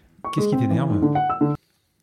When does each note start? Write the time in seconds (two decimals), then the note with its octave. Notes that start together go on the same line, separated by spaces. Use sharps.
0.25 C#6
0.38 G#3
0.53 C4
0.71 E3
0.90 G#2
1.02 D3
1.15 F#5
1.30 E6
1.41 D3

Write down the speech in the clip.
Qu'est-ce qui t'énerve?